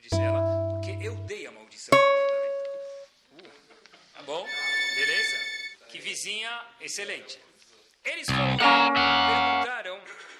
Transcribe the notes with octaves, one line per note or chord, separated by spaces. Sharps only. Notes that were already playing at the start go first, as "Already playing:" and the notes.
G2 E4
C#5
A6 C#7
C2
A#3 C#4 F#5 A#5
E5 F#5